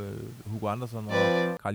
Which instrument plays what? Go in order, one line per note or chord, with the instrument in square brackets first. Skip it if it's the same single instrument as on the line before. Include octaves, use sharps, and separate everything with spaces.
[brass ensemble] F3 C4 [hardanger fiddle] B4 D5